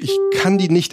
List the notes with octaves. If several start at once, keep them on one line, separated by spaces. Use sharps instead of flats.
G4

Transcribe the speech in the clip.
Ich kann die nicht